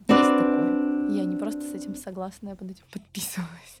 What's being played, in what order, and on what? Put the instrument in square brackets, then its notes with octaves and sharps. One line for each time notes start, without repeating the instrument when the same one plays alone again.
[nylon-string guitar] C4 D4 F#4 B4 D5